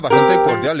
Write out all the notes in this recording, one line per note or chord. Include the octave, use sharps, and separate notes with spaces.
C4 G4 A#4
F3